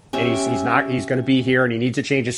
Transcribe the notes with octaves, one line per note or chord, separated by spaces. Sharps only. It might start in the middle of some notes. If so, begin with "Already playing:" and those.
C#4 G4 E5